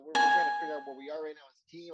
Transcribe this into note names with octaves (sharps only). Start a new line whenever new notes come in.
G#5